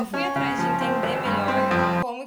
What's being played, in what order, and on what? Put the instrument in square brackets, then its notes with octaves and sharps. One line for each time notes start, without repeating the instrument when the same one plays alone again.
[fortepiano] C#4
C#3
F3
C4
G#1
G2
C4
F2